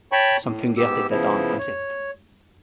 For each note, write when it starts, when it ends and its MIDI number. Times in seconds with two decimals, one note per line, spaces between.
0.12 0.37 73
0.12 0.37 79
0.12 0.37 81
0.12 0.37 83
0.12 0.37 85
0.43 0.74 45
0.77 1.07 44
0.77 1.07 59
0.77 1.07 67
0.77 1.07 88
1.10 1.57 49
1.10 1.57 53
1.10 1.57 59
1.10 1.57 64
1.58 2.11 73